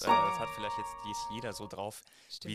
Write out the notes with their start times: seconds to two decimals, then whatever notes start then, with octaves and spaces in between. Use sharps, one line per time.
0.07 C#5 A#5 D6